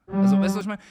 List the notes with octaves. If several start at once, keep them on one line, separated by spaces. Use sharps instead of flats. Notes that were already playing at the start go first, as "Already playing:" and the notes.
G3